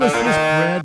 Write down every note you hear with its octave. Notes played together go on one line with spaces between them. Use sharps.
D3
A#2
D#3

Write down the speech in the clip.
us this bread.